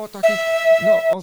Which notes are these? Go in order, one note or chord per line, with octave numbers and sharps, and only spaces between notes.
E5